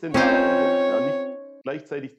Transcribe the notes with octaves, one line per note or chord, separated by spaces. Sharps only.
C4 C#4 D#4 F4 C5 C#5